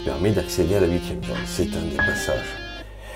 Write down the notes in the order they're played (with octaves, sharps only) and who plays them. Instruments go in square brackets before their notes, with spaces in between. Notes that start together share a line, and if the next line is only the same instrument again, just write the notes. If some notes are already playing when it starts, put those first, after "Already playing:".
Already playing: [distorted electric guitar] F3
F3
G#3
[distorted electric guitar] G#3 [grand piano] G#6
[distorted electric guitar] G#4
G4
G4
F4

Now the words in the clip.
permet d'accéder à la huitième zone. C'est un des passages.